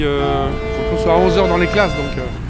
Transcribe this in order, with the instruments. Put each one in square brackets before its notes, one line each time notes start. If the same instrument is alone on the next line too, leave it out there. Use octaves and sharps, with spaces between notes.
[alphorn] F4 [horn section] G4
[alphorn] A3 [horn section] D4
[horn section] G2 B3 D4
C5 E5 F5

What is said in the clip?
Il faut qu'on soit à 11h dans les classes, donc, euh,